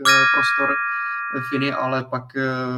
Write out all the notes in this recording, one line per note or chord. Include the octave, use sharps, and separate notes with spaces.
D6 F6 G#6 A#6 D#7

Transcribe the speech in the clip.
eh, prostor Finy, ale pak eh,